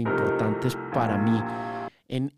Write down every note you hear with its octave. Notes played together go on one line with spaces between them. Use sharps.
C2 C3 F3 A3 D#4 A#4
A#1 A#2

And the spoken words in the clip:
importantes para mí en